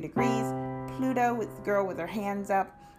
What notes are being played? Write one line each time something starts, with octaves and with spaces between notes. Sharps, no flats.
C3 G4 B5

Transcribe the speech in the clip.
degrees. Pluto, with the girl with her hands up,